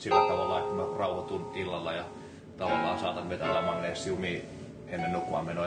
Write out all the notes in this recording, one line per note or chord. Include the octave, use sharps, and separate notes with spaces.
G#4 C5 G5 A5 A#5 D#6
A#3 E4 C#5 G5 G#5
F4 A4 C#5 E5
F#5